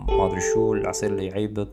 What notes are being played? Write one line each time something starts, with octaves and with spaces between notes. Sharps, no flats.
G4 A4